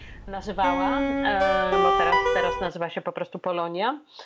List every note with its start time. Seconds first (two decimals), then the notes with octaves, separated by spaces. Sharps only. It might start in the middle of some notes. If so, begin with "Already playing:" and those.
0.64 C#4
1.41 D5
1.72 G4
2.12 B5
2.26 B4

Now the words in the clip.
nazywała, bo teraz, teraz nazywa się po prostu Polonia.